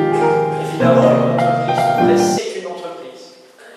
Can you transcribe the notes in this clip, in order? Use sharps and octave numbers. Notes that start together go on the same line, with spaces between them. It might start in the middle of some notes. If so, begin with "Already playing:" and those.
Already playing: D#3 G#3 D#4 F4 G4
G#4
A#4
C3 D#3 A#3 C5
D#5
D5
F5
G5
F5
G5
A#2 G3 D4 F4 G5
G5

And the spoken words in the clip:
évidemment, une entreprise de presse, c'est une entreprise.